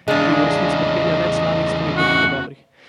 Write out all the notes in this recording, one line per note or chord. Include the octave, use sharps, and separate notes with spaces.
E2 C#3 G#3 D4 D#5
C#4 F#4